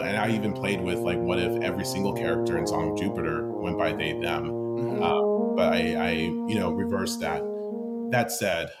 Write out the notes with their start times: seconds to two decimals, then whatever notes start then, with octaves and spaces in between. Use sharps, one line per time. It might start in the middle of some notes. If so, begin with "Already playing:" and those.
Already playing: C3
0.70 A#2
1.63 C3
2.10 A#2
2.57 G#2
3.04 A#2
3.51 G#2
3.96 A#2
4.44 A#2
4.90 G#3
5.37 A#3
7.24 G#3
7.70 A#3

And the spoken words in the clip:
and i even played with like what if every single character in song of jupiter went by they them mm-hmm. uh, but I, I you know reversed that that said